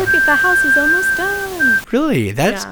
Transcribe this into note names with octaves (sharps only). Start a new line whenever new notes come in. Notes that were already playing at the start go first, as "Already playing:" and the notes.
G6
G6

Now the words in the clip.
look at the house is almost done." really that's Yeah.